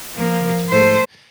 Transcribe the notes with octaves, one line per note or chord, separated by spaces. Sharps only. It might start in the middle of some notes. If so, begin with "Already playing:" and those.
F3 A#3
A3 C5